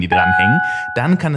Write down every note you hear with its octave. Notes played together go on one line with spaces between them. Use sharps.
F#5 G#5